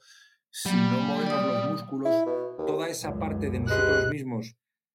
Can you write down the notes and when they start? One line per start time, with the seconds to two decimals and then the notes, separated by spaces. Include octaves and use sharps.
0.66 F#3 G3 A#3
1.27 D5 D#6
2.05 E4
2.26 B2
2.58 D#2
3.01 C#2 F#2
3.68 B2 G3 G#3 F#6